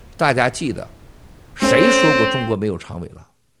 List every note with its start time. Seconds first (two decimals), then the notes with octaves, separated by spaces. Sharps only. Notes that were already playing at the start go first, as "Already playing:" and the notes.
1.62 A3 C4 C#4 C5